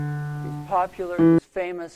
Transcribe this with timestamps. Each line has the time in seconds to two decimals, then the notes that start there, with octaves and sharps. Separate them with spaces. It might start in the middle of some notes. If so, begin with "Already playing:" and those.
Already playing: D3
1.19 E3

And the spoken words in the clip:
he's popular, he's famous.